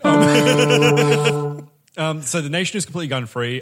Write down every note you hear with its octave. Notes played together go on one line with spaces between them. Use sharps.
D3 D4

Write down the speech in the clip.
Um, um, so the nation is completely gun free.